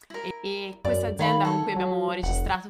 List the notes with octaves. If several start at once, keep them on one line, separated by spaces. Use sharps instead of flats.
E4 A#4
F#2 D5
D#3 C#5 F5 B5
A4 C#5
F#3
F1 F#5